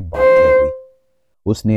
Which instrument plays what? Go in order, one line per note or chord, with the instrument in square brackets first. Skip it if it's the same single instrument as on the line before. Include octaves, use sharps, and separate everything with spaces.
[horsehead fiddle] C5